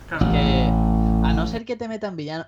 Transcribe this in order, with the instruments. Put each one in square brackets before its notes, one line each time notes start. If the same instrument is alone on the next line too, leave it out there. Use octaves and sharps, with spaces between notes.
[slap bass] A1